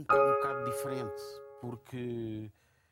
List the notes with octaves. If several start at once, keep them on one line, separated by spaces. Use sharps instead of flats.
G#4 C#5 G#5 D#6 F6